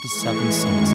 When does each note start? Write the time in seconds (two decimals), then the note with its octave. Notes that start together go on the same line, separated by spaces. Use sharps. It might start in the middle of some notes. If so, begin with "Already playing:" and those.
Already playing: C#6
0.10 A2 E3 G#3
0.58 F#2 D#3 G#3